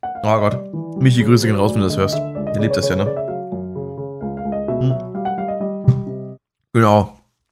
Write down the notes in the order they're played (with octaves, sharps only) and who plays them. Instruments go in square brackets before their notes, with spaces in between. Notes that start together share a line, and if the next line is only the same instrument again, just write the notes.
[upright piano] F#5
F5
E5
D#5
G3 D5
E3
G3
C#3
F#3 C5
D2 D5
D3 D#5
D#5
D3 E5
C#2 D5
D#5
C#3 D5
C#5
C#3 C#5
B4
C#3 D5
E5
F#3 F5
F#2
C#3
C#3
C#2 F5
F5
C#2
D#5
B2 E5
F#3 E5
G3 F5
F#5
G3 F5
D#5
G3 D#5
G3
C3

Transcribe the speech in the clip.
Oh Gott. Michi, Grüße gehen raus, wenn du das hörst. Der liebt das ja, ne? Hm. Genau.